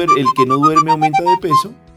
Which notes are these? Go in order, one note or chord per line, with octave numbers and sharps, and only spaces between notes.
D6
C6
C6
D6
D#6
D6
A#5
G5
G5
A#5
C6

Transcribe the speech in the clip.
el que no duerme aumenta de peso